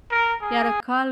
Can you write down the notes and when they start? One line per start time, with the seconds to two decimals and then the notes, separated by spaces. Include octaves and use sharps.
0.11 A#4
0.42 G#4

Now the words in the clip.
Iar cal